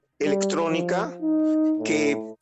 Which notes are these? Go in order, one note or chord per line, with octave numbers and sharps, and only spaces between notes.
G3
F3
D#4
A2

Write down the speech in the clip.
electrónica que